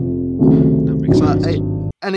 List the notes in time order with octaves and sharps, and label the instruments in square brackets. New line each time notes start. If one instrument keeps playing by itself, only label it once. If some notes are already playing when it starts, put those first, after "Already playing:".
Already playing: [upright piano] F1 F2 C3 F3
C#2 C3 D#3 F#3 A3
G#1 G2 D#3 F#3